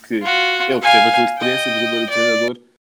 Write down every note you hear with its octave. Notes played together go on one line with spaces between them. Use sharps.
F4 F#4
F5 G#5
D#5 G5
D5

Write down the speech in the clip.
que ele que teve as duas experiências, jogador e treinador,